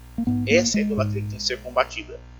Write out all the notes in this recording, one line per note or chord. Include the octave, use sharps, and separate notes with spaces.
A#3
G#2 B3
A#3
G#3
G#2